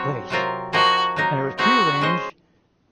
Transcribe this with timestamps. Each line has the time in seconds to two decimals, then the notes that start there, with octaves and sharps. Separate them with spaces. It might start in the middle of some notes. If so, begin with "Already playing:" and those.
Already playing: F#3 C4 F#4 C#5
0.30 C3 F#3 C4 F4 A#4
0.73 F3 A#3 D#4 F#4 A#4 D#5
1.16 F#3 A#3 D#4 A#4
1.58 C4 D#4 F#4 G#4
2.01 G#3 C#4 G#4 C5 D#5